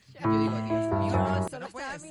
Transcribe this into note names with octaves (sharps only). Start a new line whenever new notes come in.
A2
A2
E4
G2
F#2